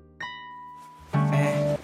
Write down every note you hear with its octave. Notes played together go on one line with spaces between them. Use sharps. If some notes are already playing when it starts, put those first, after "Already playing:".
B5 A#6
D3 G3 A3 C#4
D5 E5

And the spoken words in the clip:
哎，